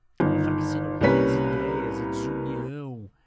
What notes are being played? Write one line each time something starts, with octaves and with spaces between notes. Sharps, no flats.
G1 D#3
C2 G3 A#3 C#4 B4 B6